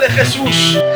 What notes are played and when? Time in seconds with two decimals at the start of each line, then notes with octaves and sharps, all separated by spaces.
0.09 A#2
0.21 B2
0.46 E3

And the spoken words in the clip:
de Jesús.